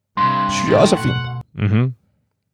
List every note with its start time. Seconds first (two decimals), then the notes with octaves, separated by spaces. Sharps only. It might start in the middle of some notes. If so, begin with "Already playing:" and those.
0.17 G2 C3 C6
0.67 A2 D#3 A3
0.97 B2 F#5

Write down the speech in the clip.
synes jeg også er fint. Mm-hmm.